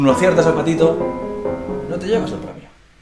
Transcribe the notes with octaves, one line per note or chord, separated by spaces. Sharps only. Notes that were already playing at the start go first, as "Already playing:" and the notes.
E2 B3
B2 G#3
A2
F3 G#3
B2 C4
G#3
E2 C4
C#3 F#3
F#2
D#3 F#3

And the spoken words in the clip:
no aciertas al patito, no te llevas el premio.